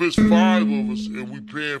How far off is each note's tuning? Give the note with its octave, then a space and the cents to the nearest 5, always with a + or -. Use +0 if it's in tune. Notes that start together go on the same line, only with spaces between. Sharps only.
G#3 +40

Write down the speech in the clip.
it's five of us and we paying